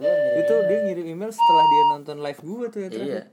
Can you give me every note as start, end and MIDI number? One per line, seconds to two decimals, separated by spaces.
0.03 0.88 74
1.39 1.90 82